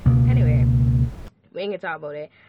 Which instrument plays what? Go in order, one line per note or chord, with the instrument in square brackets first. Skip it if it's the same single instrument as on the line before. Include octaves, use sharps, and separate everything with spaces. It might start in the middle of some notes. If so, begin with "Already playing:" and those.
[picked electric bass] C#2 B2 A#3